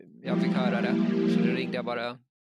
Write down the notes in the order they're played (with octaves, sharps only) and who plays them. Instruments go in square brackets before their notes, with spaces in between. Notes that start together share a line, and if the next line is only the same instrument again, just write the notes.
[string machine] F3 G3 G#3 A#3 E4 G4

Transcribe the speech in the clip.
jag fick höra det, så då ringde jag bara